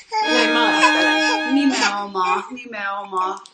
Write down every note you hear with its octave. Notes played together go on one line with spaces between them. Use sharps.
D#4 G#5